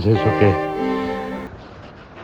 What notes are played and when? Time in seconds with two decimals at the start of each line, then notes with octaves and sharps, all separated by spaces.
0.15 D#3 G4 C5 D5
0.75 G3 C4 A4